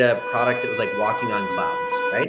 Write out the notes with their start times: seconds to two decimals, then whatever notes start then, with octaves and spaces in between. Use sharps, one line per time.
0.14 B4
1.01 B4
1.88 B4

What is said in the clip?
a product that was like walking on clouds, right?